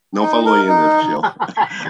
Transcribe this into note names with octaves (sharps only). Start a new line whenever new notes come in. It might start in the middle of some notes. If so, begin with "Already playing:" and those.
D#4
A#4
D#4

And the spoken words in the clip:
Não falou ainda, Michel.